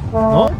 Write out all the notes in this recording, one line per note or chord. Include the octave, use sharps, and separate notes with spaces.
A3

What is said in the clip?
¿No?